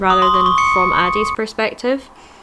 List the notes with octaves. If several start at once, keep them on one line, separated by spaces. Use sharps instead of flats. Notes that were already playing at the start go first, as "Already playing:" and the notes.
D#6
C6
C#6
C#6
C#7